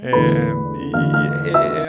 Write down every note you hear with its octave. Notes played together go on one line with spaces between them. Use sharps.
E2 D3 A3 B4 B5
E2 D3 A3 F5 F6
F5 F6
E5 E6